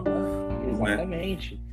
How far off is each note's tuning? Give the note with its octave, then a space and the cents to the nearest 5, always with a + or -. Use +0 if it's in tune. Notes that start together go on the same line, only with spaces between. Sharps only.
G3 +0 D4 +0